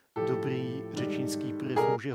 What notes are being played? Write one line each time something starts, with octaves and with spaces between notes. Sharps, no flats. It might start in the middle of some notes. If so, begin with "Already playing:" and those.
A2 F3 G4 A4
G#2 D#3 G3
B2 G3 G#4 A#4